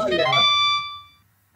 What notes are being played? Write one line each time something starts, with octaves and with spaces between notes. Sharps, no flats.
D#5
E5
C6
D6